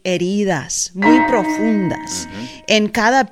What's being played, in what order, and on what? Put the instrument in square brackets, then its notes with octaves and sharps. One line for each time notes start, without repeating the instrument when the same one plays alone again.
[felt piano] D#4 A#5 B6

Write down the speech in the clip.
heridas muy profundas en cada